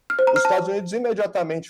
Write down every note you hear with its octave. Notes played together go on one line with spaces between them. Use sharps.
F6
C5
A#5
F6
A5